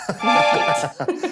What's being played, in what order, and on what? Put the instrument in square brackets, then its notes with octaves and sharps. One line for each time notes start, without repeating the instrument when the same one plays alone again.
[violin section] D5 F5 G#5 A5 D6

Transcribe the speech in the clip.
Right.